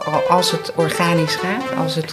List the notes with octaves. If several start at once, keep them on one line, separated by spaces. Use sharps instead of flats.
D5
C5
B4
A4
G4
G4
A4
C5
B4
A4
F#4
C4